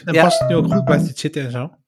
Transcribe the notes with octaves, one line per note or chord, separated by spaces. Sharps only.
F5
E5
C3 D#5
E3 G3 A#3 C#4
C3 E5
E3 G3 A#3 C#4 E5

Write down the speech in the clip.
En, en Ja. past het nu ook goed? Blijft het zitten en zo?